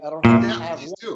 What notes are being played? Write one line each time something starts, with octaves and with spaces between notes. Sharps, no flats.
A#2